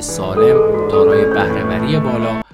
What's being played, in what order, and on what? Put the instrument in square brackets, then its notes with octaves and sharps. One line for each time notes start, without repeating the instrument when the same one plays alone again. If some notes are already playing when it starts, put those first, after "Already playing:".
Already playing: [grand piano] G#2 D4
E3
G#2
[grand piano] G#3 [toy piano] A4
[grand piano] G#3
[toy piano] G#4
[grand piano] G#2
[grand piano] D4 [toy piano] F#4
[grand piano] C#4 [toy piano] A4
[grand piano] A2 [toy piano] D5
[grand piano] C#4
[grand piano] E3 [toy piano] C#5
[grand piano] A2
A3
A3
A3
E4
A3